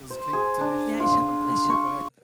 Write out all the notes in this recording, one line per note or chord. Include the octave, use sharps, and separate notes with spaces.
C5
G#4
D4
F4
C#6